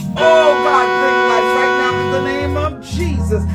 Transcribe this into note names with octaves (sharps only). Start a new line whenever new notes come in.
F#4 B4